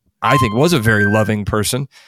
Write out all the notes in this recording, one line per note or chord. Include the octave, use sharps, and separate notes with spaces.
C6
G6